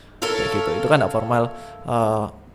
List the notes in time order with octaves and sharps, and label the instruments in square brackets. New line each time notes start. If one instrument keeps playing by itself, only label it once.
[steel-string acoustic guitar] A4 A#4 C#5 E5 F5 A5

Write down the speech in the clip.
kayak gitu. Itu kan tidak formal. Uh,